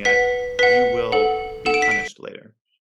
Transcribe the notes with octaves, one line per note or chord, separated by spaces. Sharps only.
B4 F#5 B6
B4 F#5 B6
A4 F#5
A4 F#5 E7
D7
B6
D7